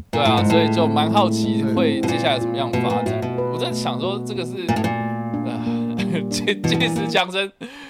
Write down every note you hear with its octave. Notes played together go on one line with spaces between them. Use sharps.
A#2 F4
A2
G#2
A2 G#3
C4
G#3
G#3
C4
B2
A#2 F4
F4
B2 A3
A#2
A2 F#4
B2
B4
A3
F#4
F#4
A#2 A3
A2
A#2
A3
D4
A#3
G3
D4
B2 E3
B2
A#2
A#2 A#3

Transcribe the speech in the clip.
对啊，所以就蛮好奇对会接下来有什么样发展。我在想说，这个是呃，巨巨石强森，